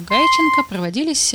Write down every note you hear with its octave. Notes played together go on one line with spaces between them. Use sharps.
C6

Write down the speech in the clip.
Гайченко проводились